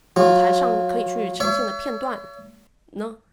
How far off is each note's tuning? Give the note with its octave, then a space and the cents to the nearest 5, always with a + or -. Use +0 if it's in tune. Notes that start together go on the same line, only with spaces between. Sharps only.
F#3 -25 F4 +5
C#5 +35 E5 +40